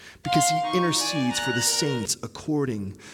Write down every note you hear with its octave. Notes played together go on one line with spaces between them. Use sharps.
F5 C6
D#4 C#6
D5 G#5
A#5 F#6
A#4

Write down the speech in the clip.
because He intercedes for the saints according